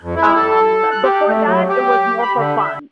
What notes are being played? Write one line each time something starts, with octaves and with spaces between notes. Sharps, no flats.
F2
E4
A4
F#6
G4
A3
F#3
G4
B5
D3
E5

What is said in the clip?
Um, before that, it was more for fun.